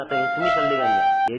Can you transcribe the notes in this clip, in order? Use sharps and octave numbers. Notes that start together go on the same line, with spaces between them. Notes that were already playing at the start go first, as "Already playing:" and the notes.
F5
E5 F5
G5